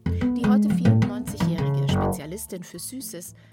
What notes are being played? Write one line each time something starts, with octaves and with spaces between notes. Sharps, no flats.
F2
B3
G#3
F3
A2
B3
G2
E3
C#3
F#1